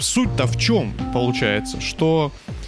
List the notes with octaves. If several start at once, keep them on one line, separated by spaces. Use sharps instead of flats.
A#1 A#2
C4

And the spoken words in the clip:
Суть-то в чем получается, что